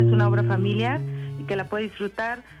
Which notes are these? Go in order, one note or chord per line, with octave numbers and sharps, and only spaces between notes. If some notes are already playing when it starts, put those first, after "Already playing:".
Already playing: A#2
C#3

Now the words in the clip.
Es una obra familiar y que la puede disfrutar